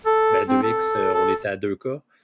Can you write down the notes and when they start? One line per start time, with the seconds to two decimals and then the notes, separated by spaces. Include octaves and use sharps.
0.06 A4
0.49 C4
0.63 A4
1.14 A4